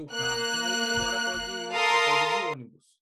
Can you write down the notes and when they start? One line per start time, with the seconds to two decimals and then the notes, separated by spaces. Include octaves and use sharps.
0.11 A#3 F#6
1.73 A4 A#4 F5 C6 D#6